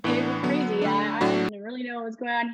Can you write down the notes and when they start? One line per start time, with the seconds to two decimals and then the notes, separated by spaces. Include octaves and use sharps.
0.04 A2 E3 B3 D4
0.43 D3 F#3 B3
0.82 D3 A3 D4
1.21 A2 F#3 A3 D4 F#4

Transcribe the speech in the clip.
It was crazy. I, I didn't really know what was going on.